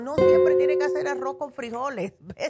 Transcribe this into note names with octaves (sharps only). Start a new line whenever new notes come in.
F#4 C5